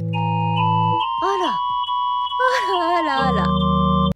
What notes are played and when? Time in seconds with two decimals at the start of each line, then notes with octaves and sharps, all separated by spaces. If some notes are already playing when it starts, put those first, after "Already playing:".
Already playing: A2 E3
0.13 G#5 A#5
0.57 A5 B5
1.00 A#5 C6
1.44 B5 C#6
1.87 B5 C#6
2.29 B5 C#6
2.73 A#5 C6
3.16 D#2 D#3 F#3 C6 D6
3.60 C6 D6